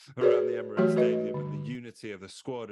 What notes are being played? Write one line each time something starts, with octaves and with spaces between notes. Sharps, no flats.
F#4 G#4 A#4 B4 C#5 D5
E3 F#3 A3 F#4 G4 C#5
F#4 B4 D#5
D3